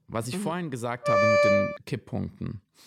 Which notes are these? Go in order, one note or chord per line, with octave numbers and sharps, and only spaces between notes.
D5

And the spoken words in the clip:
Was ich mhm. vorhin gesagt habe mit den Kipppunkten